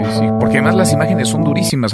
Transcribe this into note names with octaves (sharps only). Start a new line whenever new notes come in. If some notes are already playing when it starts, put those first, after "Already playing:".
Already playing: A2
A2
A2
A2
A2
A2
E3